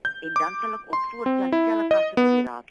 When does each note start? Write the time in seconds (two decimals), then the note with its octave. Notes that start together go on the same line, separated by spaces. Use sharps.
0.05 G6
0.36 D6
0.93 C6
1.26 C4
1.52 E4
1.91 D#5
2.17 B3